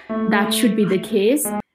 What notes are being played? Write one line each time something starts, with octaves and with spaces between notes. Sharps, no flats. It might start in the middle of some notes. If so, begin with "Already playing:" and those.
A3
G#3